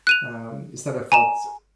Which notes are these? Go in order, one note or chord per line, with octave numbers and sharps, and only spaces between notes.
F#6 D#7 F7
G#5 A#5 E7